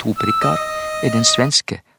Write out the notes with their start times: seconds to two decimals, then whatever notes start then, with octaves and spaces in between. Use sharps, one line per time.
0.18 E6
0.41 D#5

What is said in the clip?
to prikker er den svenske